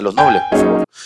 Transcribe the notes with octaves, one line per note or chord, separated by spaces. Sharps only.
G5 G#5 G6
F#3 A#3 C#4 D#4 G#4 C#5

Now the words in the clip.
los nobles, por favor.